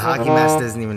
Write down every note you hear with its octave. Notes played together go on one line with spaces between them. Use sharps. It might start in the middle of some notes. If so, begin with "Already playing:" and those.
E3
A#2
D#3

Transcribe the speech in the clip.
hockey mask doesn't even